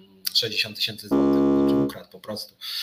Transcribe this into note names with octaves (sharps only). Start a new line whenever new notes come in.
C#2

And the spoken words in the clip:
60 mm, tysięcy złotych, znaczy ukradł po prostu.